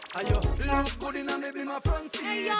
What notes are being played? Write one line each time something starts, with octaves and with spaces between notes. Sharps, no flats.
E2 D3 F#3 B3
C#4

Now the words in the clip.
And you look good in a maybe my front seat.